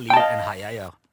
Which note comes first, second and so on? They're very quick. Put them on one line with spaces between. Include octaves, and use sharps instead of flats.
G5 A5 D#5 F5